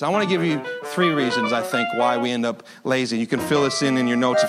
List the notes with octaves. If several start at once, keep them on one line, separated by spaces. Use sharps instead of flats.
D4
E2
C3
B4
D3
D5
A#2
B4
D5
F#3
F5
C#4
F2 D#4 A#5
C5 D5 E5 D6
A3
G4 D#5 F5 F6